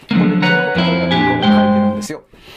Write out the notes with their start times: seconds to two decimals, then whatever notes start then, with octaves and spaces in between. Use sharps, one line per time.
0.11 D3 F3 F#3 A#3
0.42 B4 C#5 F#5 A#5
0.75 F2 F3 C4 E4
1.11 F2 A#2 D4 G4 G#5
1.43 G2 F3 G#3 C5 G5